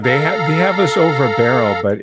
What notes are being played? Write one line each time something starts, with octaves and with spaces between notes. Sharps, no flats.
A4 F5 A#5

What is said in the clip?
they have they have us over barrel, but